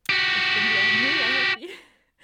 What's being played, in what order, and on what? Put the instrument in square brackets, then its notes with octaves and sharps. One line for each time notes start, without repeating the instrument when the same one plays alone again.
[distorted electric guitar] F#4 G4